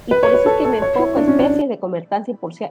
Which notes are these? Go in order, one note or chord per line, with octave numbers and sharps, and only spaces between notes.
B4
C#5
B4
A4
A4
C#5
E4
D4
C#4
D4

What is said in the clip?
Y por eso es que me enfoco a especies de comercial,